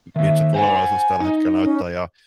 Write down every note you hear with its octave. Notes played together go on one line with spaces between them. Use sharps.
D#3 A#3 E5
C5 F#5 G#5
D#4 D#5
C#4